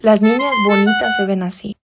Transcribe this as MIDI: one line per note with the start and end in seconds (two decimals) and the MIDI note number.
0.23 0.35 69
0.39 0.51 84
0.51 0.65 84
0.69 0.81 69
0.86 1.00 78
1.03 1.22 78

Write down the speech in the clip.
Las niñas bonitas se ven así.